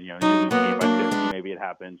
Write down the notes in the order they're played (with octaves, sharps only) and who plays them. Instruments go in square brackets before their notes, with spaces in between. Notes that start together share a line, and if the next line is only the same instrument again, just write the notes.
[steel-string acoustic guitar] F#3 [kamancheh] D#4
[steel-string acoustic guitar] F#3 A#3 [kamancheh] B3
[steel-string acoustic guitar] F#3 A#3 [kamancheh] D4
[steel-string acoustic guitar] G#3 B3